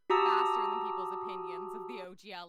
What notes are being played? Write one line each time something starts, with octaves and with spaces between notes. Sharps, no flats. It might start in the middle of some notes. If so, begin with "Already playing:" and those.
F#4 G4 A5 A#5 D#6 E6